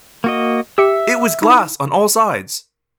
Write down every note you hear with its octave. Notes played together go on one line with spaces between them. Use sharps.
A#3 F#4 D#5
G4 E5 E6 C#7
D#4 E4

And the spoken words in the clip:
It was glass on all sides.